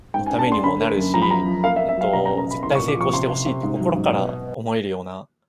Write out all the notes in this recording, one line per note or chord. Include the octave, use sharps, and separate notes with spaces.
G#2 G5
G#5
D4
A5
D4 C6
D3 B5
A#3
F#2
F3 A#5
B5
F#2 A#5
F3
A#3 F5
E5
A#3
E5
F#3 F5
B2 A#5
A#5
C#4
A#5
B2 B5
C2 C6
C#6
A#2
D6
F3 C#6
C3 C6
C3
C3
G#2
F#3
G#2
B2